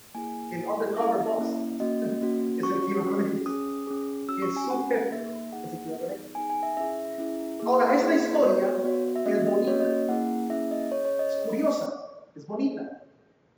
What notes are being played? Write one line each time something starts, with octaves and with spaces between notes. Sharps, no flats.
A#3 E4 G#4 G#5
A#3 E4 G#4
A#3 C#4 E4 E5
A#3 C#4 E4
A#3 C#4 F#4 D#5
A#3 C#4 F#4
C#4 F#4 C#6
C#4 F#4
C#4 G#4 D#6
C#4 G#4
C#4 F#4 E6
C#6
G#5
C#4 F#4 F#5
A#3 D#4 G#4 E5
A#3 D#4 G#4 F#5
B3 D#4 G#4
B3 D#4 G#4 G#5
G#5
E5
C#4 E4 G#4 E5
C#4 E4 G#4
A#3 E4 G#4
A#3 E4 G#4
B3 F#4 C#5
B3 F#4
E5
A#3 C#4 F#4 D#5
D#5
A#3 C#4 F#4 C#5
D#5
A#3 C#4 E4 G#4 F#5
A#3 C#4 E4 G#4 E5
D#5
C#4 G#4 C#5
C#5
D#5
C#4
G#4